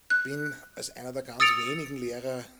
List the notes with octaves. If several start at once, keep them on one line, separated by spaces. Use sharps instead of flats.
F#6
D#6 E6 A6 C#7 D7 F7